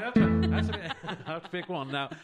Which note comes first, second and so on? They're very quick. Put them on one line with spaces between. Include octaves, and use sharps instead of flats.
A3 E3 F2